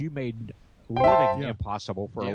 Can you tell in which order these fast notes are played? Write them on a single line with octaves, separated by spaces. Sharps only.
G5 C5 E5 A5 C6